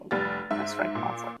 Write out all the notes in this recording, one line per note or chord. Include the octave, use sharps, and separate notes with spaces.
F1 G3 F6 A6
G#2 E5
A#2